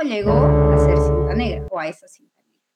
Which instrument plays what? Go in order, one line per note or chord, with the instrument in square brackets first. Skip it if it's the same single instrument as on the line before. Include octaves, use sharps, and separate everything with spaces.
[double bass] C#2 D3